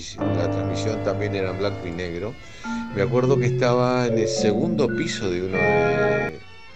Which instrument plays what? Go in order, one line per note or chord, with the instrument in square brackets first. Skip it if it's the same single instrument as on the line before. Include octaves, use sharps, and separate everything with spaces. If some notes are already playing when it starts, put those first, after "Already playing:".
[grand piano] G#1 D4
[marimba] A#3 A5 F6
C3
C3 F3 F#4
F4 A4 B4 C#5 D5
B2 G3 A3 C5 D5 F#5
F4 F#6
[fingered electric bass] C3 D#3 G3 [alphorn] G#3 [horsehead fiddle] F5 G#5 [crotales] A#6 D7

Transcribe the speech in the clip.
la transmisión también era en blanco y negro. Me acuerdo que estaba en el segundo piso de uno de,